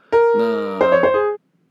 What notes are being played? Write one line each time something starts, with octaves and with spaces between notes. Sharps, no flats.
A#4
C5
C#5
C5
G#4